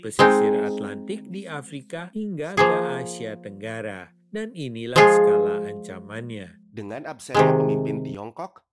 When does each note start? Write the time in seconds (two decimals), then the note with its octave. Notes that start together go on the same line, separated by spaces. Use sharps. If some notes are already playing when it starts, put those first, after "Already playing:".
0.19 G#3 C4 D#4
2.57 F3 A#3 G#4
4.96 F3 G#3 F4 G#4
7.34 C3 D#3 G#3